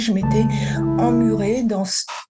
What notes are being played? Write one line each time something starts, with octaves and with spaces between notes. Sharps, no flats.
B1 C#3 E3 G#3 A3 A5
E4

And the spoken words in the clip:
Je m'étais emmurée dans